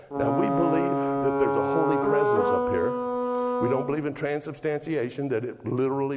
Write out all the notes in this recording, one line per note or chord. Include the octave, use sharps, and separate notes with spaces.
C#3
G#3
B3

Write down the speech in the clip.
Now we believe that there's a holy presence up here. We don't believe in transubstantiation, that it literally